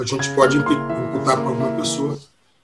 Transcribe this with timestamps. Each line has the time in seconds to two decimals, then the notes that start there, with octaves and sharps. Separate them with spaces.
0.19 C#3 G#6
0.43 A#3 F6
0.66 E4 C6
0.89 E3 E5
1.13 C#3
1.37 A#3
1.60 E4 E5
1.84 E3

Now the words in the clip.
a gente pode imputar para alguma pessoa